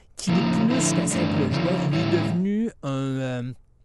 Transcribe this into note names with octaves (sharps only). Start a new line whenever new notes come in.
C#3 F3 A#3 E4
D3 F3 A3 E4
G2 E3 A3 D4
C#3 F3 C#4 E4
A2 E3 G3 C#4 E4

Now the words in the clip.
qu'il est plus qu'un simple jouet. Il est devenu un, euh,